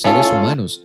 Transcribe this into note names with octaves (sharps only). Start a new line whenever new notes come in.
A3 C#4 F4 A4